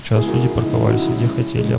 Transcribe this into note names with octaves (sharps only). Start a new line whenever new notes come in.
C#3 G#3 B3 E4 G#4
F#4 A#4
E4
C#3 G#3 B3 D#4
E4
D#4 F#4
E4
C#3 G#3 C#4 E4
C#3 G#3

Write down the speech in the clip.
час людзі паркаваліся дзе хацелі а